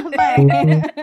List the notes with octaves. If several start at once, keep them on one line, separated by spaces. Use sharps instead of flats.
F#5
C#3
F5
D#3